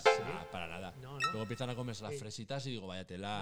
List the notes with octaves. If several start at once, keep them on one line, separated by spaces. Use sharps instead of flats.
A4 C5 F5 G5 G#5
E6 A#6 E7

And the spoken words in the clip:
Sí. Nah, para nada. No, no. Luego empiezan a comerse las Eh, fresitas y digo, vaya tela.